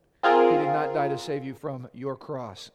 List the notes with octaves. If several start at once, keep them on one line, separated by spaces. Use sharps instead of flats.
C4 F4 G#4 A#4